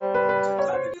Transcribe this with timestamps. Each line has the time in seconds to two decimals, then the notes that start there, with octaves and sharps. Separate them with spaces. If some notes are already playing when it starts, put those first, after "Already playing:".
Already playing: G3 C5
0.14 B4
0.29 B4
0.59 C#5
0.73 C5